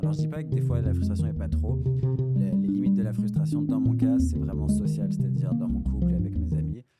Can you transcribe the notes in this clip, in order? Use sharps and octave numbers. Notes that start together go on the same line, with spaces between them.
D#3
D#3
D#3
C3
F2
F2
G#3
D#3
D#2
D#2
C3
C3
C3
C3
G3
G3
D4
G3
A#2
G#3
D#3
D4
C4
A#2
C4
D#2
D2
D2
G#3
D#3
G3
C3
D#3
A#3
C2
C2
F3
G2
D#2
D#3